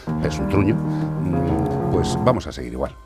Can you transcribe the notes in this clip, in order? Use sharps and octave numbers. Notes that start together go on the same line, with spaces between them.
D#2
D#2
G3
D#2
D#3
D#3
D#3
D#2
C#3
F1
C#3
F3
F1
F3